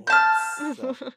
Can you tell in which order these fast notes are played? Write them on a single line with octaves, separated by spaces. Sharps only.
G6 A5 F6